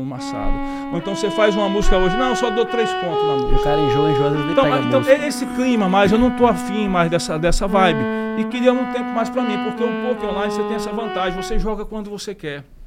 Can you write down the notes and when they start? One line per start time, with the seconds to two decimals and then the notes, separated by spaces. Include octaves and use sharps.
0.18 C#4
1.01 E4
1.85 F#4
2.68 F#4
3.10 G#4
3.52 G#4
4.35 D4
5.18 B3
7.69 A3
8.52 B3
9.36 B3
9.78 A3
10.19 G#3
11.02 F#4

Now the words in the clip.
uma maçada. Ou então você faz uma música hoje, não, eu só dou três contos na música. E o cara enjoa, enjoa, às vezes nem Então, pega então música. é esse clima, mas eu não tô afim mais dessa, dessa vibe. E queria um tempo mais para mim, porque o poker online você tem essa vantagem, você joga quando você quer.